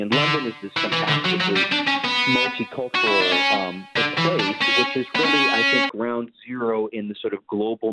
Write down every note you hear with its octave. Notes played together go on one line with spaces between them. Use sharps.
D3
E3
E3
D3
F#3
F#3
G3
D4
C#4
B3
F#4
E4
D4
C#4
D3
E3
D4
C#4
B3
C#4